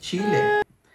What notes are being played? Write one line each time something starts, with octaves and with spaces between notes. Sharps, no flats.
G#4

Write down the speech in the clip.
Chile.